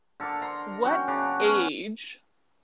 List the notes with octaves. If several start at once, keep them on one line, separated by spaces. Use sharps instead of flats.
D3 A4 A#4 D6
A#5 C6
F#3 C#4 F#4 G5
C#3 D4 A#5 D6
B3 C#4